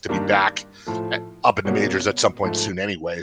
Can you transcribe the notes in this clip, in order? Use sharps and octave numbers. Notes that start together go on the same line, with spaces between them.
G2 D#3 G3 A#3
A2 F3 A3
B2 G3 A#3 C#4 F#4
G#2 F3 A3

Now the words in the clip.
to be back up in the majors at some point soon anyway.